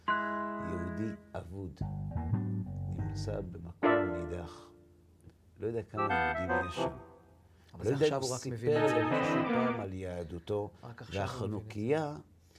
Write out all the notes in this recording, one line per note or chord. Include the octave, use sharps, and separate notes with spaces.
G#3 E4 C6 F#6
G1
E2 E3 A#3
G#2 F#3 B3 D4
F#1
G1 G2 D#3
D4 F4 A4 A#4 D5 E5
F3 G4 E6
B3 F5 F#5 A5 G6
E5
F3 F#3 B3 C5
D#6
C3 E3 F3
D#4 A4 D#5 G#5
D3 E3 C4 D#5 B5 E7
A#3 B3 D6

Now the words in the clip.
יהודי אבוד נמצא במקום נידח. לא יודע כמה יהודים יש שם. אבל לא זה יודע עכשיו אם הוא רק מבין סיפר את זה. למישהו פעם על יהדותו, רק עכשיו והחנוכיה